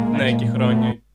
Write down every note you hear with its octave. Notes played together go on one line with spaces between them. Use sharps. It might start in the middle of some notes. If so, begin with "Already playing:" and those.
Already playing: A#2 G#3 A#3
A3 B3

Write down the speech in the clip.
εντάξει, ναι, και χρόνια.